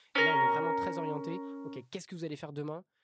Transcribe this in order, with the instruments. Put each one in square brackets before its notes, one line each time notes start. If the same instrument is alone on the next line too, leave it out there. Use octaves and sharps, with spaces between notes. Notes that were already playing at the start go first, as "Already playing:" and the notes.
[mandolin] C#4 A#4